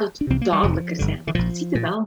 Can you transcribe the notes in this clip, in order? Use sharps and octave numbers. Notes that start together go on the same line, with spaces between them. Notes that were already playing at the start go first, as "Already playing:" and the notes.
D4
C2 C3 C4
A#3
G3
F1 F2 C3 F3
G1 G2 D3
D3
A#1 A#2 F3
A#2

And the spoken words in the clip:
het duidelijker zijn, want we zitten wel